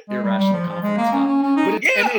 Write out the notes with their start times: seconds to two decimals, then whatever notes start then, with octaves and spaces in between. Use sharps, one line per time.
0.09 G#3
0.23 G3
0.38 G3
0.53 F3
0.67 F3
0.82 G#3
0.97 A#3
1.12 C#4
1.27 C#4
1.42 C#4
1.56 D#4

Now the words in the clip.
irrational confidence guy. But it's and Yeah.